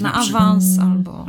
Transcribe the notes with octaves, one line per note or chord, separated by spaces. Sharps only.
C#4
F#3